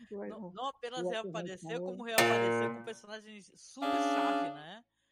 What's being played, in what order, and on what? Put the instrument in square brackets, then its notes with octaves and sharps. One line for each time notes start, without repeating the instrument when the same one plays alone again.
[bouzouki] A#2
[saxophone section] C#4 D4 G#4 F5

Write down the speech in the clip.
Não, não apenas reapareceu, como reapareceu com personagens super chave, né?